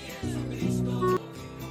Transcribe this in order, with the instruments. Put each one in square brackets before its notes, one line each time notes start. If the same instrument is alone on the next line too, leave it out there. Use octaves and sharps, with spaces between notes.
[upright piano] B1
B2 F#3
[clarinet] F#4